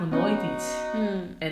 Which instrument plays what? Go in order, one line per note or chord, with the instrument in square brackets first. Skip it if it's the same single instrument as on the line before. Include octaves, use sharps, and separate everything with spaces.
[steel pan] B3 C#4 [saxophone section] D#4 F#4 D#5